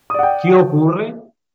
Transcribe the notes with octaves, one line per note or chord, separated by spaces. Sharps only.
D5 F#5 G5 D#6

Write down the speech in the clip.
¿qué ocurre?